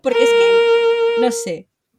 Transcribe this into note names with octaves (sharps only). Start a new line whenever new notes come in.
A#4